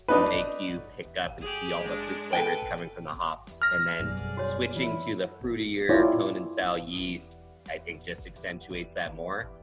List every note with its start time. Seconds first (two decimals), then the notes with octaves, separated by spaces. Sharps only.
0.08 D4 D#4 B4
1.41 G4 G#4
1.83 G#3 D4
2.33 A4 B4 G5
3.62 F6 A#6
4.00 F#2 B2 G3 G#4 D5
4.37 F#4 C#5
4.76 E3 E4
5.89 E4 F4 G4 C#5 D5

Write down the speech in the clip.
make you pick up and see all the fruit flavors coming from the hops. And then switching to the fruitier Conan style yeast I think just accentuates that more.